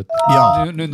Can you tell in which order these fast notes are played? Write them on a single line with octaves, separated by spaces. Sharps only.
E5 E6 A#5 F5 D#6